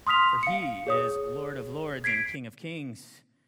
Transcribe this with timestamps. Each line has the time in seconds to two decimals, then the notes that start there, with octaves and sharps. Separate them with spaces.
0.07 C6 D#6 F6 B6 F7
0.43 F5 C#7
0.87 G#4 C#5 D#6
2.04 G#6 B6 C7 D7